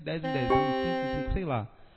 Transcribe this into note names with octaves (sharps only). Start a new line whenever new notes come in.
C4
G4 G5